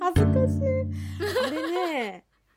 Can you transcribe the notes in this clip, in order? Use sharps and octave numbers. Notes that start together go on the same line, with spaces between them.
F#2 D3 A3